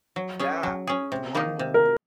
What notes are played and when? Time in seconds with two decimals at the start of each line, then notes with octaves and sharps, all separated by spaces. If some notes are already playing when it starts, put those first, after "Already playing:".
0.16 F#3
0.39 C#4 G#4
0.63 F#3
0.87 C#4 G#4
1.12 C3
1.35 D#3 A#3 D#4
1.59 C3
1.74 A#4